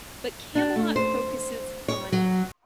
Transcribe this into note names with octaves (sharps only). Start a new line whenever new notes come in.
D4
A3
C5
C#5
F#3